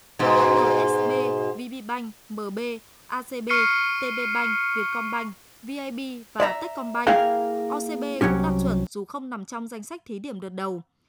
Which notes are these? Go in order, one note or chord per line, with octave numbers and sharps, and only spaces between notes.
G#2 B2
C#6 F6 C7 C#7 D#7
D5 E5 A#5
A#3 E4 G#4 A#4 F5 G5
C2 G#2 F#3 C#4 G4